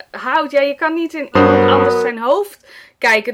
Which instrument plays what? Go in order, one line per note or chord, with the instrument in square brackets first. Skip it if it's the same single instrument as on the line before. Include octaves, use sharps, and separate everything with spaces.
[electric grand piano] G2 C5 D#6 [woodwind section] F#3 B3 [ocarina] A#4